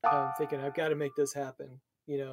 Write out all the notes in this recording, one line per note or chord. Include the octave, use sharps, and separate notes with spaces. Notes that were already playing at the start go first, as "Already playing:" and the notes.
F5 F#5 A5 D6 D#6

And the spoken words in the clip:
Um thinking i've got to make this happen you know?